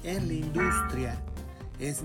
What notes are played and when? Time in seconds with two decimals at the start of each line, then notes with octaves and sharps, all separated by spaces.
0.17 D#1 C3 B3
0.56 D2 D3 G3 A3 F#4 A4